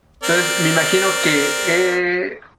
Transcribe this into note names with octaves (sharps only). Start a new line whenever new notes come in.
C4 A#4 D5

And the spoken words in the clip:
Entonces, me imagino que eh,